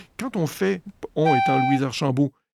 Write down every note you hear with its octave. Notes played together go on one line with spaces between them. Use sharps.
G5